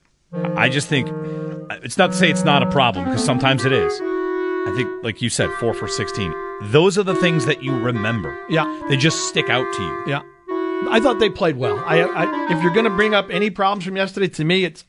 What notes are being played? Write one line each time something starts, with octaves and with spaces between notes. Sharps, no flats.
D#3 F3
D#3 F3
E3 F#3
C#4
C4
A3 B3
A#3 C4
C4 D4
F4 G4
F#4 G#4
E4 F#4
F4 G4
F4 G4
E4 F#4
E4 F#4
F4 G4
F4 G4
D#4 F4
D4 E4
E4 F#4
F4 G4
E4 F#4
F#4 G#4
F4 G4
F#4 G#4
F4 G4
D#4 F4
D4 E4
C#4 D#4
D4 E4
F4 G4
G#4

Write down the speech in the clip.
I just think it's not to say it's not a problem because sometimes it is. I think, like you said, four for sixteen. Those are the things that you remember. Yeah, they just stick out to you. Yeah, I thought they played well. I, I if you're going to bring up any problems from yesterday, to me, it's